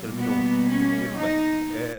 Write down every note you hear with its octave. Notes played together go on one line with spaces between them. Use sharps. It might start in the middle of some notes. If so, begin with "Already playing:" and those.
Already playing: B2 G3 A#3
B3
C#4
D#4